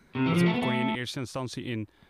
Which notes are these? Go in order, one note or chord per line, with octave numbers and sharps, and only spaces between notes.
C3
E3
F3
A3
B3
A3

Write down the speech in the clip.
Wat kon je in eerste instantie in...